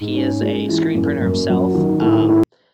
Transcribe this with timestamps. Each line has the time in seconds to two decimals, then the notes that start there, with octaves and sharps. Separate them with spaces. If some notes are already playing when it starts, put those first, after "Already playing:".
Already playing: G#2
0.15 C#4
0.41 G#3
0.69 E3
0.94 F#2
1.21 F#2
1.49 F#3
1.74 D#3
2.02 A2
2.28 A2